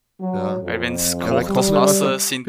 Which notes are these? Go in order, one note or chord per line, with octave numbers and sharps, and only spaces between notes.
F#3
F2
G3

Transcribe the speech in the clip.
ja. Weil wenn es kocht, ja, das Wasser, Wasser sind